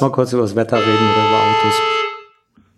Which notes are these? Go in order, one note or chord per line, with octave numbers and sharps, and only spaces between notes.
G#4 A4 A5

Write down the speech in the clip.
mal kurz über das Wetter reden oder über Autos.